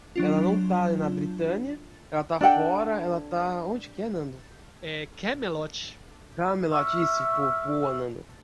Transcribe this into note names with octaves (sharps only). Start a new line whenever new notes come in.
F#3 D4 F4
D4 A4 F#5 G5
E5 C#6 E6 F6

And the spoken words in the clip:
Ela não tá na Britânia. Ela tá fora, ela tá. Onde que é, Nando? É Camelot. Camelot, isso, pô, boa, Nando.